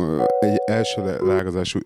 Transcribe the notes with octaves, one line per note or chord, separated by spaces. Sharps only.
B4 C#5 F#5
F#4